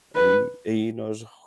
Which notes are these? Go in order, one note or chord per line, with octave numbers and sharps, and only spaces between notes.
B4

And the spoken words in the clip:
aí, aí nós